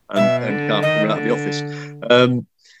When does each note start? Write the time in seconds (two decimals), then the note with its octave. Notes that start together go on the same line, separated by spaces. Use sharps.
0.16 B2 E5
0.50 D3
0.82 D#3 D#5
1.16 D3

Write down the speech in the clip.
and, and can't come out of the office. Um,